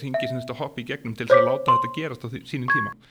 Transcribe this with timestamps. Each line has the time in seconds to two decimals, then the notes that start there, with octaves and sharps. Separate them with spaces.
0.14 E5
1.30 C5 C#5 D6 B6
1.68 C6
2.68 C#6 G#6